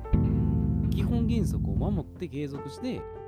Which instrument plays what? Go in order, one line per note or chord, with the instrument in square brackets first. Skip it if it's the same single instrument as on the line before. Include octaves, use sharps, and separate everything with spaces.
[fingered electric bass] A#1 D#2 G#2 B2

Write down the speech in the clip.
基本原則を守って継続して